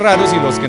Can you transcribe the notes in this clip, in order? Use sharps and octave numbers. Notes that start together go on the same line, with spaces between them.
A2 F#3 A3 A4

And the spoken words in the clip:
raros y los que